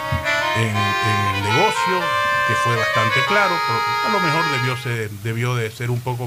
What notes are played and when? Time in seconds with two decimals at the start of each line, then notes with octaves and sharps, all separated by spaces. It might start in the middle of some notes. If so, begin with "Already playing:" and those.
Already playing: C#4 D#4
0.24 D4 E4
0.41 D#4 F4
0.74 F4 G4
1.26 C5
1.33 B4
1.41 A#4
1.48 A4 B4
1.75 A#4 C5
2.00 C5 D5
2.76 C#5 D#5
2.93 C5 D5
3.10 B4 C#5
3.27 G#4 A#4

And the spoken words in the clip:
en, en el negocio, que fue bastante claro, pero a lo mejor debió, ser, debió de ser un poco